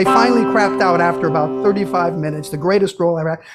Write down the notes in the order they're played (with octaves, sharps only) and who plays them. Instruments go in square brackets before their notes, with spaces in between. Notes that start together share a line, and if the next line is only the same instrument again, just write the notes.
[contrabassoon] C3 [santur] G3 C4 E6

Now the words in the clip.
I finally crapped out after about 35 minutes, the greatest roll I ever had.